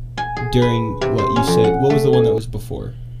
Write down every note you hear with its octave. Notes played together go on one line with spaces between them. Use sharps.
G#5
G#4
B4
C3
C5
C#4
F2
F#5
A3
G#5